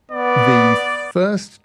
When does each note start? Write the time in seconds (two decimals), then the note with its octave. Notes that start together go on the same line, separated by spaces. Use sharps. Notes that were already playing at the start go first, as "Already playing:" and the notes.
0.11 B3 D5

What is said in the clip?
the first